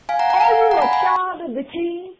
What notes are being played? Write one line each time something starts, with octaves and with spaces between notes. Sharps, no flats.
F5 G#5
F#5 A#5
F#5 A#5
F5 G#5
F#5 A#5
G#5 B5
G#5 B5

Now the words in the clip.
Are you a child of the King?